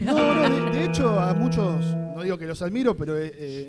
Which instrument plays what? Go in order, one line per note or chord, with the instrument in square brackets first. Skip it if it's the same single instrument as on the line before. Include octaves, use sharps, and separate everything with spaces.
[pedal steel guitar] E3 A#4 D6 [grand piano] A#3 F4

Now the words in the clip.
No, no, de, de hecho a muchos, no digo que los admiro, pero eh, eh,